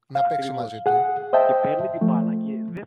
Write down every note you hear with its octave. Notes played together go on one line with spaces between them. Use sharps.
F5
G#4 F#5
C5 D#5 E5 G5 A5
F3 A3